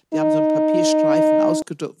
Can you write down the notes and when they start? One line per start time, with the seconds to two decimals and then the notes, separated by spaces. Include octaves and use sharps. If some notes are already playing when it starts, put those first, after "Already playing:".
0.14 D#4